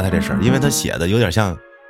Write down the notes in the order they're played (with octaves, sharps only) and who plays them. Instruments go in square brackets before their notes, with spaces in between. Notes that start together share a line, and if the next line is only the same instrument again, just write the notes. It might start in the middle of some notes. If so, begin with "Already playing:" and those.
Already playing: [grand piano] C2
[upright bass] G3 [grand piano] A3
[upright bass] G3
[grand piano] D#3 [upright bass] F#3
[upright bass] A3